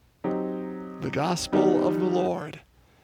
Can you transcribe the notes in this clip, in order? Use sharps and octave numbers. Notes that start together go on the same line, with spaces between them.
F#3 C4 D#4 G4
E2 D#3 G3 D#4 G4